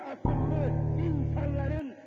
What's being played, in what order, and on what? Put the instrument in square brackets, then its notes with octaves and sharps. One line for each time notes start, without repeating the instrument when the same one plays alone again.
[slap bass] D1 E2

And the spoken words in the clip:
asıllı insanların